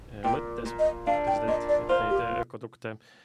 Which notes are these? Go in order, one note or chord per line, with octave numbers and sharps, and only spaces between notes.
A#2 G5
A#2
D#5
D4 F5
G5
A#2 D#5
D5
F4 C5
G4